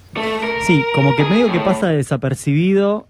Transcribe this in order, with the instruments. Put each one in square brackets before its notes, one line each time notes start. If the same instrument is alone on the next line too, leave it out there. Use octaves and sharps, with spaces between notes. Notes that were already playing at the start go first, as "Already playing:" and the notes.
[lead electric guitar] A3
A#4
G#4
A2